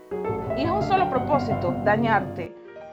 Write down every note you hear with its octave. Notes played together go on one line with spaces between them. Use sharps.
F#3 G#4
A1 A4
A1 E5
A1 E5
D3 F5
F#3 G5
G1 F#5
G1 F5
G1 F5
G1
C#3
G1
G1